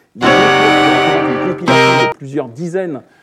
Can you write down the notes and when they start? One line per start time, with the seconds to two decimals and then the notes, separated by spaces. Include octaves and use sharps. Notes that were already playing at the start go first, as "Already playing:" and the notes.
0.23 F#1 C4 D#4 G4 C#5 D5 F#5
1.68 C3 A#4 D#5